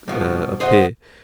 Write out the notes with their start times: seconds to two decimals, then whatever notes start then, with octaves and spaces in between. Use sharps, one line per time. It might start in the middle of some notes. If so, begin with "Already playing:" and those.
0.08 G2 B2 D#3 F3
0.60 G#4 C5 D#5 E5 F#5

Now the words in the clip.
uh, appear,